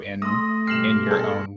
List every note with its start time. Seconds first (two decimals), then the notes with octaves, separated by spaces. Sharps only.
0.22 A3 C6 D#6 A#6
0.67 G2 B2 G4 F6 C7 E7 F#7
1.06 G#4 A4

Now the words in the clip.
in in your own